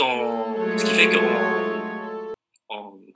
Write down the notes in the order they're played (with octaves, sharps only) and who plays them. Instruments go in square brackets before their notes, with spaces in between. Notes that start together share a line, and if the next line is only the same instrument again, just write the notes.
[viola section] A#3 A4
F#3 G#3 A3 F4 A4 C#5
A4